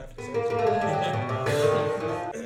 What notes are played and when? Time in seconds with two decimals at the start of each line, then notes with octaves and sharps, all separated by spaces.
0.18 B3
0.34 A#3
0.50 A#3
0.59 A3
0.67 G#3
0.81 G3
0.93 F#3
1.13 B2
1.29 C3
1.46 D3
1.62 D#3
1.71 D3
1.80 D#3
2.00 E3
2.09 F3